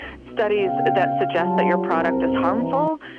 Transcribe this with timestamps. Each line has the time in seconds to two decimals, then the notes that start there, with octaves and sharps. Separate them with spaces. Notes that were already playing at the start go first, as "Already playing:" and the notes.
0.22 B2
0.58 C#3 F5 G5
1.37 F#3 G3 F4 A5
1.89 C2 C4 A#4
2.26 G#2 B2
2.57 E3 D4 A#5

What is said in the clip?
studies that suggest that your product is harmful,